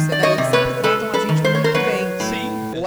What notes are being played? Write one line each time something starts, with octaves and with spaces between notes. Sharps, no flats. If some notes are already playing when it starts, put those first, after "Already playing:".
Already playing: D#3
D5
C#5 D#5
C3
B4 C#5
G#3 A4 B4
A4 B4
D#3
C5
C#5
A#4 C5
F#3 B4 C#5
A2